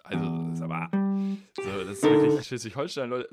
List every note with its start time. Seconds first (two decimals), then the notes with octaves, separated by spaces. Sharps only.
0.14 E2
0.93 G3
1.58 G4
2.03 D3 D#4 A4 A#4